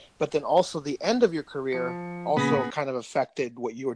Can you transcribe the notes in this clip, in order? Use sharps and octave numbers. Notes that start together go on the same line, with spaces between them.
F3 C#7
A#2 C#3 B3 G#4 B5 A#6